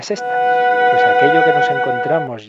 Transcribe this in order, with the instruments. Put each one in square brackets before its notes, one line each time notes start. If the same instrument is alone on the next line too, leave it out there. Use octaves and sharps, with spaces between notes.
[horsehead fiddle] B4 F#5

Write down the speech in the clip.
es esta, pues aquello que nos encontramos